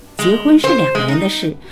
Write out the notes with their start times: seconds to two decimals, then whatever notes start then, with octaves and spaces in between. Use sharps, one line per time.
0.19 G#3
0.64 C5
0.95 G#3
1.08 D#4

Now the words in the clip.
结婚是两个人的事，